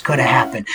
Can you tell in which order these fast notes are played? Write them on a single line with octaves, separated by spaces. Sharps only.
F4 E4 C#4 E5 F#5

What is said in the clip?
could have happened.